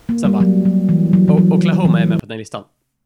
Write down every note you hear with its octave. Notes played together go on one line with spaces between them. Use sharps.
A#3
G3
F#3
F#3
E3
F#3
E3
F#3
E3